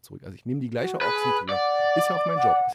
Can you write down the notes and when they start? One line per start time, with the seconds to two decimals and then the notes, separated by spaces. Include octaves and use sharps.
0.79 F#4
1.01 G#4 B4
1.50 D5 F#5
2.37 F#5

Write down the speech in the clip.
zurück. Also ich nehme die gleiche Ochsentour. Ist ja auch mein Job, ist